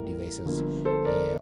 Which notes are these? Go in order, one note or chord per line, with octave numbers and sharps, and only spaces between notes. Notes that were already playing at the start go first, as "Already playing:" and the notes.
Already playing: A1 A2 E3 G3 A#3 A#4
G1 G2 F3 A#3
A4 C5
A#4 D5